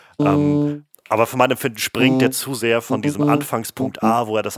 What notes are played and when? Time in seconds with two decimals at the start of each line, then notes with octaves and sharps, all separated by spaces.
0.19 D3
1.99 C3
2.90 C3
3.04 D3
3.19 D3
3.79 C3
4.02 A2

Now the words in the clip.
ähm, aber für mein Empfinden springt der zu sehr von diesem Anfangspunkt A, wo er das